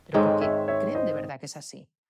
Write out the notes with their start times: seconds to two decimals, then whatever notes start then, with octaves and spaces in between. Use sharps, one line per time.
0.14 G#2 D#3 G#3 C4 A4 C#5
0.41 C#5 E5
0.68 C#5 E5
0.95 C5 D#5